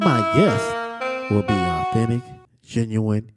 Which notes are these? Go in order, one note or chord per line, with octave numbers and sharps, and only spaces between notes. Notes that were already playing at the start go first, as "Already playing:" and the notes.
E4
A#3
C4
F#4